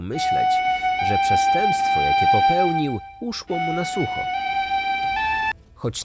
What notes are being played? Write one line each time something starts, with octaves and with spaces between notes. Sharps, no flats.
F#5
G5
G5
F#5
G5
A5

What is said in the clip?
myśleć, że przestępstwo, jakie popełnił, uszło mu na sucho. Choć